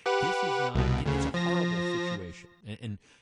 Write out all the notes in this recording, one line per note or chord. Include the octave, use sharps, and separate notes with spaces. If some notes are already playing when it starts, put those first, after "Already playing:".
G4 B4 F#5
C2 B2
D2 C#3
F3 A#6